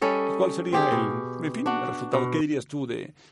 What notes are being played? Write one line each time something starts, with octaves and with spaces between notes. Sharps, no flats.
G3 C#4 A4 D#5
C4 G4 G#4
B2
D4 F#4
B2